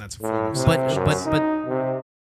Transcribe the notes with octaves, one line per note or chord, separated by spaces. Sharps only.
A2
C3
F#2
D#4
C3